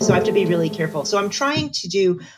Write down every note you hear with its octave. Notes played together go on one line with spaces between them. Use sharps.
F#3 G#3 A3 G4 A4 C5